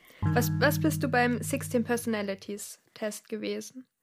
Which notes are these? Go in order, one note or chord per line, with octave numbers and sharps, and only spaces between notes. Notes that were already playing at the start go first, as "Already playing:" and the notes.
G2 D#3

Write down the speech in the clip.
Was, was bist du beim 16 Personalities Test gewesen?